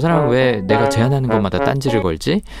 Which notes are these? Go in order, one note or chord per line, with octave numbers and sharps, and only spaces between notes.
D3 F#3
B3
C#3 C#4
A2
C#3
C#4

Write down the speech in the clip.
사람은 왜 내가 제안하는 것마다 딴지를 걸지?